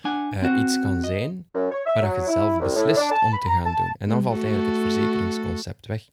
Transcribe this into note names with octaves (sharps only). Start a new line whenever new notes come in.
D4 F#5 G#5
C4 F#4
D#5
F#2
C#5
E5
F#3
E4
C2
A2
D4
A5
B5
A#5
A5
A3 F#4 A4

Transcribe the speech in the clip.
eh, iets kan zijn, waar dat je zelf beslist om te gaan doen. En dan Mhm. valt eigenlijk het verzekeringsconcept weg.